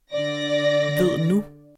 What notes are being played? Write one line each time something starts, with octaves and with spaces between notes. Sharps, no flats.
D3 D5 A#6